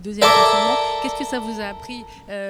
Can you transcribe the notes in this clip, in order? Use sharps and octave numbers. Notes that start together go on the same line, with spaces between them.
A4 A#4 D5 E5 D6